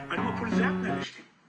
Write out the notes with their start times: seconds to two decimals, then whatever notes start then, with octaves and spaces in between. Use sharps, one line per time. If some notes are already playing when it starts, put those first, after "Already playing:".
Already playing: C#3
0.17 F#2
0.52 F#3
0.88 C#3